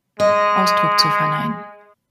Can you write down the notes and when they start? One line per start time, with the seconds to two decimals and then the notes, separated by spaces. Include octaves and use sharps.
0.20 G#3 D#5